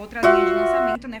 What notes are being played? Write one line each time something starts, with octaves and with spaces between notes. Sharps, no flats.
F4 F#4 E5